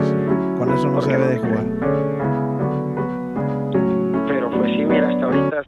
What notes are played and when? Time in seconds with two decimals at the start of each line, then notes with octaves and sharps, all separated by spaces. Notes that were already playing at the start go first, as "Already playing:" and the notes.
Already playing: D3 F#3 A3 C#4 G#4
0.27 F#3 C#4 E4
0.66 F#3 B3 E4 B4
1.04 A3 E4 A4
1.43 B2 F#3 A3
1.82 D3 A3 C#4 G#4 C#5
2.20 C#3 G#3 B3 E4
2.59 D3 F#3 B3 F#4
2.97 F#3 B3 F#4 B4
3.36 C#3 G#3 B3 D4 G#4
3.74 A2 F#3 C#4
4.13 A3 C#4 E4
4.52 A2 F#3 B3 D4
4.90 F#3 B3 D4 F#4 C#5
5.28 D3 F#3 C#4